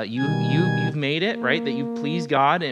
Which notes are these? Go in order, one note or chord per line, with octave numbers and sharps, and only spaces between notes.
B2 D#3 G3 G#5 G#6
A#3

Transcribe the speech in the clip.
you you you've made it, right? That you've pleased God